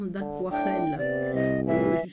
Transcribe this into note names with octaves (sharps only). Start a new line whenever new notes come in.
D3
A2 D4 G5
C3 B3 D5
C2 D#5
A2 E3 E5